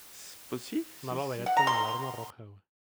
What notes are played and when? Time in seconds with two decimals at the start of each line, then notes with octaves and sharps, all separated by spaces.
1.46 F#5
1.57 A#5
1.67 C6